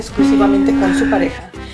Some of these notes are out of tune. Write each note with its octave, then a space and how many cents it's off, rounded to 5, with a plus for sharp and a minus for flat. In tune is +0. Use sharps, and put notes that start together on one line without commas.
C#4 -10